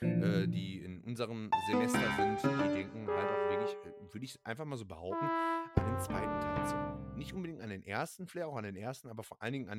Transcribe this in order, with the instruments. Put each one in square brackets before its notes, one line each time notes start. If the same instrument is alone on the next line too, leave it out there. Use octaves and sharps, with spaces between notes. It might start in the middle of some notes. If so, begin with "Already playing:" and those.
[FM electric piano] A#2 E3 F3 D4
[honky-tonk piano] A5
B3
C#2
G4
C#3
D4
[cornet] G3 [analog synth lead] G#4
[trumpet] E4
[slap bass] F#2 [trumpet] C4
[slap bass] F#1 D2 A3 [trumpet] D4
[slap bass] C2 A2 D3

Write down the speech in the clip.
äh, die in unserem Semester sind, die denken halt auch wirklich, äh, würde ich einfach mal so behaupten, an den zweiten Teil zurück. Nicht unbedingt an den ersten, vielleicht auch an den ersten, aber vor allen Dingen an